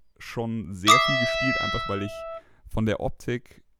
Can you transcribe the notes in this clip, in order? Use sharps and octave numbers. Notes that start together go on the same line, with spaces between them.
E5 D6 D#6 C7